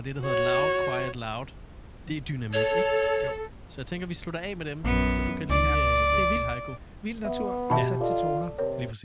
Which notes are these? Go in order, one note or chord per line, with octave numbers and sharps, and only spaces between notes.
F#4 C#5
A4 C#5
A#1 F#2 B3
C#2 D5
B3 E5
B2 G4 E5 A5 B5
F4 A4 D5 D#5
C3 A#4 C#5